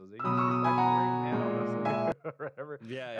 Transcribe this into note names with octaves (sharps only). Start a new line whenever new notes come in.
E6
B2 F#3 B5 D#6
C#6 E6
B5 D#6
G#5 B5
F#5 A#5
A#2 G#3
E5 G#5